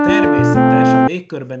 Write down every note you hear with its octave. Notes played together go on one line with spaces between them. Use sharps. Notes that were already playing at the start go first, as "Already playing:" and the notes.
Already playing: D4
F4
A4
B2
A3 C4